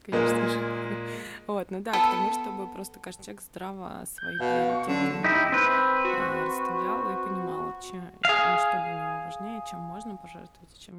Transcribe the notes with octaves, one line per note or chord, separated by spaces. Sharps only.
A#2 G#3 A#3
B3 A4
G6
B2 F5
C#6
D3 F#3 C#4
D#4 E4 G4
C4 B4
F#4
G#4 F5